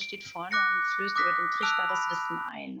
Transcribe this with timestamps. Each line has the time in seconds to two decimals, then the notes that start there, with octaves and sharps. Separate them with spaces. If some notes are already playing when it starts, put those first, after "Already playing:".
0.01 D7
0.51 D6 F#6 A#6 C#7
1.16 D6 D#6 F#6 A#6 B6
1.62 A5 E6 F#6 D7 F7
1.89 B5